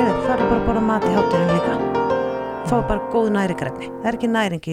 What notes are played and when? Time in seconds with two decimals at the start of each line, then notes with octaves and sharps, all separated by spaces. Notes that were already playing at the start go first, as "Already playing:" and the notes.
Already playing: F2 C3 F3 A4 A#4
0.09 D5
0.24 C5
0.40 E2 D3 G3 A#4
1.02 D2 C3 F3 A4
1.17 A#4
1.33 C5
1.49 D5
1.64 D2 C3 F3 A#4
1.79 G4
1.95 A#4
2.10 C5